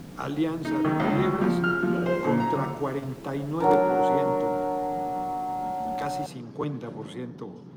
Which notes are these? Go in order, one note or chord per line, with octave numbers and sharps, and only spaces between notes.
D#4
D#3
C#2
D2
F3
F6
F3
C5
A#2
A#5
D3
F#3 D4 A#4